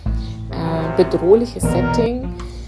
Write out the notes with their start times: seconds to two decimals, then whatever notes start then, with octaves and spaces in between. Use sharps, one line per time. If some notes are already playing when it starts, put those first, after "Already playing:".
0.49 F#2 C3
1.63 E2 B2 B3 A#4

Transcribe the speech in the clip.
äh, bedrohliches Setting,